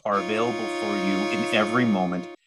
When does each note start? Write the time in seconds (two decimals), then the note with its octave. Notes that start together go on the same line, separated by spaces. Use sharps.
0.12 D#4 F4 C#5